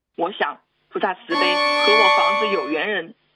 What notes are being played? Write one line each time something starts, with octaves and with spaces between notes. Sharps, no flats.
D4 C#6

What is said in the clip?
我想菩萨慈悲，和我房子有缘人